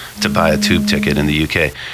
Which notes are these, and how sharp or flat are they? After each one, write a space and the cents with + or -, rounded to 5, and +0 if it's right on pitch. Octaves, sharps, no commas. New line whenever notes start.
G#3 +0